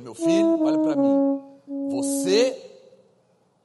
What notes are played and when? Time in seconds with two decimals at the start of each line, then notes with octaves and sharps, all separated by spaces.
0.21 E4
0.58 D#4
0.95 C#4
1.70 C#4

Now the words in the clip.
Meu filho, olha para mim, você